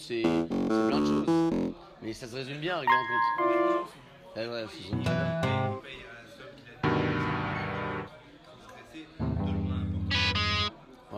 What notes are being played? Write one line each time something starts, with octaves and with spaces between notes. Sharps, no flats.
E2
F#1
A2
D2
E3
F1
A#5 C6 G#6
E4 F4 D5 C6
F#2 B2
E3
G#2 C3
D2 G2 B2 D#3 G3
D#2 A2 C3
E2 G2
C#4 B4
G#3